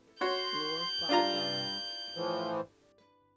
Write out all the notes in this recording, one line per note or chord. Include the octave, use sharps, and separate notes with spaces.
F#4 C#5 C6 G6
G2 G3 D4 F4 A#5
A2 E3 F3